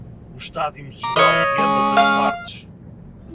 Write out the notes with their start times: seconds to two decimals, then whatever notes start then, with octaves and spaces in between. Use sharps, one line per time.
1.03 A#5 D6
1.16 E3 B4 C#5 D#5 F6
1.58 G#3 C#4
1.97 F5